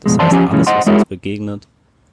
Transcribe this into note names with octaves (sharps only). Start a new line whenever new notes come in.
F2 B2 G#3
E3 C5 D5 A5 C6
F3 C#4 G4 G#5
F#2 C#3 E3 G#3 C#4
C5 D#5 F#5 C6
G#3 E4 F#4 G#4 A#4 C#5